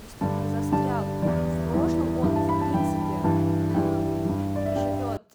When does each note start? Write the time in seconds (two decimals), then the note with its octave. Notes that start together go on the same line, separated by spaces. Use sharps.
0.21 G2 D3 G3 A5
0.72 G2 D3 G3 A5
1.22 E2 E3 G3 D5
1.73 E2 E3 G3
2.23 G2 E3 G3 E5
2.36 A5
2.49 B5
2.61 A5
2.74 G2 E3 G3 G5
3.24 G2 E3 G3 A5
3.74 G2 E3 G3 G5
4.25 G2 G3
4.56 D5
4.66 E5
4.76 G2 G3 G5
4.92 D5